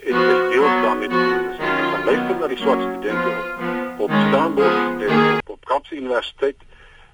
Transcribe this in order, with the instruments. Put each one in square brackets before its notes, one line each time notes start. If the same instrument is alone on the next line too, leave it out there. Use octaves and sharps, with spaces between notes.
[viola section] F3 B3 F#4
F#3 B3
F3 B3 F#4
D#3 F#3 C#4 F4
D#3 F#3 B3
F#3 A#3 C#4
F3 B3 F4
F3 B3
D#3 G#3 C#4
F3 B3 G#4
D#3 A#3 G#4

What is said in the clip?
is deels daarmee te doen. Is ek gaan luister na die swart studente op op Stellenbosch en op op Kaapse Universiteit.